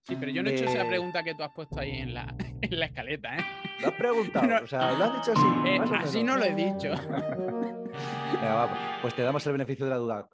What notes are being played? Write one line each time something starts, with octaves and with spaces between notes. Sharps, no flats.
C3
A5
D1 B1 D3
G4
E3 C#4 D#4
E2 B2 D3 E3 F3 C6
G3
G3
F#2
F#2
D#3
D#5
F#3
A#3
D2 C#3 A#3 G4 G#4 D5 F#5
F4 A5